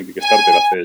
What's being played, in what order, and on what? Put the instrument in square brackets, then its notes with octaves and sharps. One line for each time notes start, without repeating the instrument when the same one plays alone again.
[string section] G#5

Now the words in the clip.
en Kickstarter hace